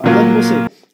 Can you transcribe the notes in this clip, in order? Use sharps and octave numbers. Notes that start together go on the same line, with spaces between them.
A#2 F#3 A#3 F4